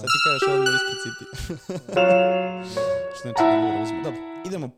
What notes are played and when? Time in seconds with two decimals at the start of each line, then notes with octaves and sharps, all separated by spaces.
0.07 E6 F6
0.42 G4
0.66 F#6
1.96 F#3 F4 C#5 E7 F7
2.77 C#5
3.36 E4 E5 F#5 A5 A#5